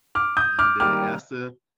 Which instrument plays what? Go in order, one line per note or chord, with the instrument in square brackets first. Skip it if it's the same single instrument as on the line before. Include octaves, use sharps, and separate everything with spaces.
[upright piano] D6 F6
D#6 G6
D6 F6
D#3 G3 A#3 D6 F6